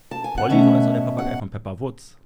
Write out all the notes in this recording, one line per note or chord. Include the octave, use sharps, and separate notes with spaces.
A5
G#5
F#5
B2 A3 C#4 E5
F#5